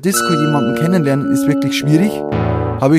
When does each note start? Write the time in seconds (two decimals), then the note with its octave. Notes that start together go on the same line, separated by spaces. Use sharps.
0.14 A#2 E6 F#6
1.23 C#4
1.81 D2
2.32 E2 A2